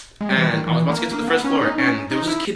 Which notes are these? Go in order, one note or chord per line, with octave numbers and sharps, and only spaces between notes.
G#3
G3
E3
D#3
E3
A#3
A#3
B3
C#4
D#4
C#4
D#4
E4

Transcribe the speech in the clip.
And I was about to get to the first floor, and there was this kid